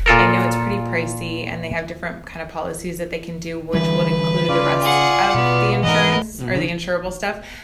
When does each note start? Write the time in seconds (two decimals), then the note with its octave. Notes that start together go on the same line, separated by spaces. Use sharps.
0.06 A#2 F4 A4 A#4
3.73 D3 E3 G3 B4
4.49 C#3 F4 D5
4.81 G#4 F#5
5.35 B2 B3
5.83 G#2 E3 B3 A#4 B4 D#5